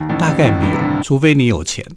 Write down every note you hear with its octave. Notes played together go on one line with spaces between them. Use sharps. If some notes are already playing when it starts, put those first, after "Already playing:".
Already playing: D#2 D#3
A1 A2
A1 A2
A1 A2
G2
C3
D3